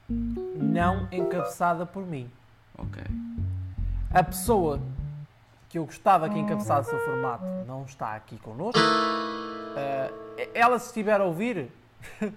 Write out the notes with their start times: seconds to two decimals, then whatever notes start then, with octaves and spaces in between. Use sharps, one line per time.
0.09 G#1 A#3
0.37 F#4
0.60 A3 C#4 F5
0.80 C2 G2 F#3 C6 A6
1.17 F4 G4 A#4 E5
1.38 B4 C#5 D5 F5 D#6
2.83 G2
3.09 A#3
3.38 F#2
3.78 F1
4.10 D#3
4.28 F#3
4.46 A#1
4.76 C3
4.98 D3
6.24 G#3
6.64 A2
6.87 A#4
7.37 F#3
8.74 A3 A#3 D#4 E4 A4 B4